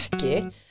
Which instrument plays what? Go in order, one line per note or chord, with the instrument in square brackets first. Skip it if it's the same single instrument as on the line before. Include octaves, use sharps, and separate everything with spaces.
[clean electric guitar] F#3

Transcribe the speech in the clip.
ekki.